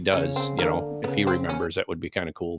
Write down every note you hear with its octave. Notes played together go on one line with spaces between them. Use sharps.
C#3 C#4
C4
D3 A#3
C#3 B3
C4
C#4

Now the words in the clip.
does, you know, if he remembers, that would be kind of cool.